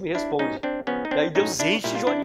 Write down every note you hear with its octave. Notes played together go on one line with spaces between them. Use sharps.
D4 E4
B2 G3 C#4 D#4
C4 D4
C#3 F3 B3 C#4
D#4
C4 D4
A2 F#3 C#4 D#4
D4 E4
A#2 G3 E4
F4
D4 E4